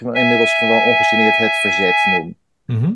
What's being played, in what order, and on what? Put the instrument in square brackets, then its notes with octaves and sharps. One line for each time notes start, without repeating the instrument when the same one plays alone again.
[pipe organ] E5 G#5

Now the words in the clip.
inmiddels gewoon ongegeneerd het verzet noem. Mhm.